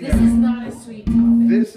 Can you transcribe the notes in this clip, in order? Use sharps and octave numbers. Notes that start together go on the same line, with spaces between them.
A#3
A#3